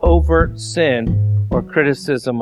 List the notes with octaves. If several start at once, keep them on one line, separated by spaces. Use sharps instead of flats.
D2
A2
G#2
F#3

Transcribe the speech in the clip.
overt sin or criticism